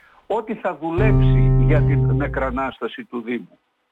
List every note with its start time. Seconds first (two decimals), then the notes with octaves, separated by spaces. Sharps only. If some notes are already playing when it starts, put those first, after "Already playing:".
0.98 D1 C3
1.76 A1